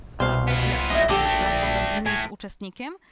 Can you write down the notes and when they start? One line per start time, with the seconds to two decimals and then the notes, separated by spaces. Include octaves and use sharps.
0.20 C2 B2 C5 F5
0.48 B3 F4
0.90 A#1 E4 D#5 A#6
1.09 D3 G4 A4 D6 D#6
1.25 A3 D4
2.06 A2 G#5